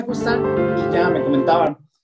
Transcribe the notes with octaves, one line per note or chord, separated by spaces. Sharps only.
G2 D3 A3
A4
G4
A4
C5
A2 G3 F4
F4
G4
A4
C3 F3 A3 C5
C3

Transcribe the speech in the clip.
¿Cómo están? Y ya me comentaban,